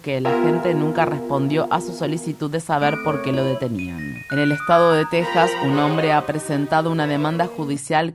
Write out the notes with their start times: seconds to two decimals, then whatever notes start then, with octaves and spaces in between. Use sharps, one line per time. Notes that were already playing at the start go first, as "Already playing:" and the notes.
0.25 B3 F4 G4 A#4 E5 G#5
2.82 A3 C4 D7
3.05 A#4 C#5
3.34 E4 C#5
3.79 D#7
3.98 A#6
4.16 D#7
4.30 F#6
4.44 D7
4.60 D#6
4.73 G#6
4.91 A#5
5.20 F3 G3 A#4 G5 A#5 B5
5.69 G4 G#4 C5 C#5 D#5 F#5
6.10 D#4 G4
6.97 B4 C#5 E5
7.31 A#3